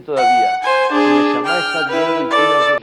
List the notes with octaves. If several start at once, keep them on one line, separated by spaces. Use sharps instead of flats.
F#5
C5 G#5
D4 G#4
G5 F6
E4 B4
A4 D5